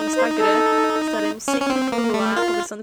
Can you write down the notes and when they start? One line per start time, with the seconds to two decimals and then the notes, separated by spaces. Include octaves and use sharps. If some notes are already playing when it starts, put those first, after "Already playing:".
Already playing: D#4
0.16 C5
0.37 A4
1.48 C#4
1.61 C#4
1.70 C4
1.92 A#3
2.14 A3
2.36 F4 A#4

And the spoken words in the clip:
Instagram. Estaremos sempre por lá, conversando